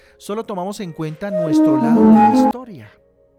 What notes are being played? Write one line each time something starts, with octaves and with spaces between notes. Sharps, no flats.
D#5
D#4
A#3
A3
G#5
C4